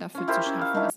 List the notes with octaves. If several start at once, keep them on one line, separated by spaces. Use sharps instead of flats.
C#4 F4
E4 G4 A#4 C5
C#4
F5
D#3 D4 E4